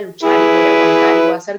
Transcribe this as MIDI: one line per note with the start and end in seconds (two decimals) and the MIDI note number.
0.23 1.32 64
0.23 1.32 68
0.23 1.32 71